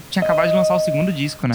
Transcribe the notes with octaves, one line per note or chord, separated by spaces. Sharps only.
D#5